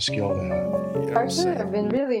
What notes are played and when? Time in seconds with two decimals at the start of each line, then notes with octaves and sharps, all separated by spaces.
0.08 C#3 D5
0.29 C#5
0.37 F#2
0.51 D5
0.66 G#3
0.73 C#5
0.95 C#3 A4
1.24 F#2
1.52 F#2
1.81 B2